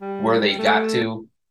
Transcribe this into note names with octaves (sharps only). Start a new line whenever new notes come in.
G3
A3